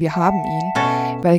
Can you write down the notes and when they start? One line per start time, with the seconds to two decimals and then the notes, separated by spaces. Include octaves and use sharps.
0.10 E5 F#5 A5
0.75 B2 C#4 A4